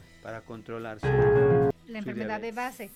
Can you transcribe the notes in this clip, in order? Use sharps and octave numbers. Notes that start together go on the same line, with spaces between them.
C2 G#4 A4 G6
A#1
A#3 C#4 F#4
F3